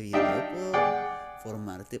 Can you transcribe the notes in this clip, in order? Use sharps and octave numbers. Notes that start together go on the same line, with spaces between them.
D4 D#4 E5 F5 G5
G#4 D5 F#5 G5